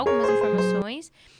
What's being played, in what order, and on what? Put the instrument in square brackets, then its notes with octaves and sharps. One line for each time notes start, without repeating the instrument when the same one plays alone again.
[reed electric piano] G#4 [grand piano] A#4 C#5
[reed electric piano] G#4 [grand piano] C5
[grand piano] C5
[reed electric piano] F#3
[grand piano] C5